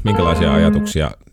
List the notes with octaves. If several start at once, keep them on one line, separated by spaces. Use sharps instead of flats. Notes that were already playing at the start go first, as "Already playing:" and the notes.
A4
A#3
C5
A#3
G#3